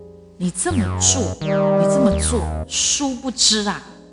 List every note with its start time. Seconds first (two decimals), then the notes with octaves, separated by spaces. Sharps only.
0.71 F#2
1.41 D#3 G3
2.11 D#2